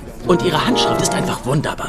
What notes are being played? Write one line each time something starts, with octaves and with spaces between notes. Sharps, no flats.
B2 F4 A#4
B2 G#3
A#3 D4 F4 G4 G#4 A#4
F3 E4 E5
F#3 F5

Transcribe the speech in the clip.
und Ihre Handschrift ist einfach wunderbar.